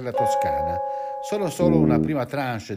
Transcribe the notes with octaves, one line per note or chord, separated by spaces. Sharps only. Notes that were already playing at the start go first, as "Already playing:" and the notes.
C5 C#5 G#5
D#2